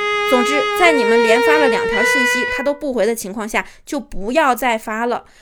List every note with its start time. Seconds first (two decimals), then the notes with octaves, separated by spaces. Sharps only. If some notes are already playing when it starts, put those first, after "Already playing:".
Already playing: G#4
0.85 A#4
1.94 B4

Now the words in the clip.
总之，在你们连发了两条信息他都不回的情况下，就不要再发了，